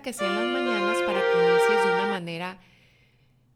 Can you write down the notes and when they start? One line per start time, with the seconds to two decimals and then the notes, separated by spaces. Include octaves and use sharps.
0.19 F4 D5
0.66 C5
1.13 G4 A#4